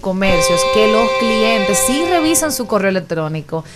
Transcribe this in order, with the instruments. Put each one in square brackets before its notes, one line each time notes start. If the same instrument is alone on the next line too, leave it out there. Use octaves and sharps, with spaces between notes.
[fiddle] G4 C5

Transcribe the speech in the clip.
comercios que los clientes sí revisan su correo electrónico,